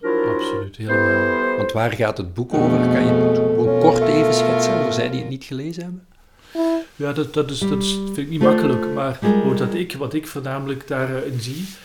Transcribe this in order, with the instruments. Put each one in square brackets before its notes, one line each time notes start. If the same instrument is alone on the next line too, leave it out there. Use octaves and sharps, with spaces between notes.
[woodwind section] F3 F#3 D4 E4 F4 A#4
E3 G3 B3 E4 A4 C5
[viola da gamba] F2 B2 A3 [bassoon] G#3 [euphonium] D4
[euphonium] A4
[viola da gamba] B2 F4 A#4 [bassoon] C#4
[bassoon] A3
[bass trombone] E4
[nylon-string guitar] G3
A3 F4 A4 B4 C5
G3 G#3 F4 G#4 A#4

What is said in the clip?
absoluut, helemaal. Want waar gaat het boek over? Kan je het gewoon kort even schetsen voor zij die het niet gelezen hebben? Ja, dat, dat, is, dat is, vind ik niet makkelijk. Maar wat ik, wat ik voornamelijk daarin zie,